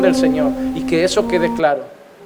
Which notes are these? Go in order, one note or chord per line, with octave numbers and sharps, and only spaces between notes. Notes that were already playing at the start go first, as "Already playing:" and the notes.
Already playing: C4
A#3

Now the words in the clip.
del Señor. Y que eso quede claro.